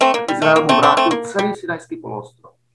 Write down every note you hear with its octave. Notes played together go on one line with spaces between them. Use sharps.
A3 C4
A#3
G3
A3
A#3
A3 C4
A3 C4
A3 C4
A#3
G3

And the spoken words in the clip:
tak Izrael mu vrátil celý Sinajský polostrov.